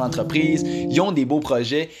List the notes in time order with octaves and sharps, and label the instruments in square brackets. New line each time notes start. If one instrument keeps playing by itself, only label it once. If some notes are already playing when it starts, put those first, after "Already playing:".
Already playing: [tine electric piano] D3 F#3 C4
[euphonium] E3
[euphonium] F3 [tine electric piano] D4
[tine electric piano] D4